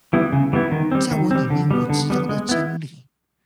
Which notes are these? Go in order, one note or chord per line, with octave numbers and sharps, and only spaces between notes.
E3 G3 B3 E4
C#3
E3 G3 B3 E4
D#3
G3 C4
D#3
G3 C4
D3
G3 B3
D3
G3 B3
G#3
B3 E4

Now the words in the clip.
在我里面，我知道的真理，